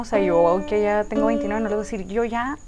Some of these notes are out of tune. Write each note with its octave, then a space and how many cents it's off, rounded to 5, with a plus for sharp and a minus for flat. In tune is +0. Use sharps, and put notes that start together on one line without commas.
D4 +20
D4 -40